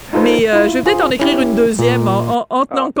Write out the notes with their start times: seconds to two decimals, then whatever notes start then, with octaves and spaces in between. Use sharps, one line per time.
0.13 D#4 F4 A4 B4 C5
0.53 E4 F4
0.86 F4 G#4 C5
1.19 C#4 E4 G4
1.79 A#2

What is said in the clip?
mais je vais peut-être en écrire une deuxième en, en, tenant ah.